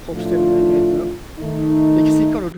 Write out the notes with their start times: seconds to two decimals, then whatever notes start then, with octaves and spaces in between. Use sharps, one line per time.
0.13 A2 F3 A3 D4 F4
1.40 D#3 A3 D#4